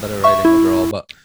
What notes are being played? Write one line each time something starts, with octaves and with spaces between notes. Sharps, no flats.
E5 C#6
E4